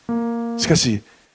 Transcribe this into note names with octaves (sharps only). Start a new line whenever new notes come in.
A#3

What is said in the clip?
しかし